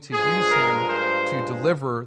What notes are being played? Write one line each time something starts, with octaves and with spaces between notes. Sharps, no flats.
G2 F3 G#3 G#4
A#4
C5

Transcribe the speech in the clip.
to use him to deliver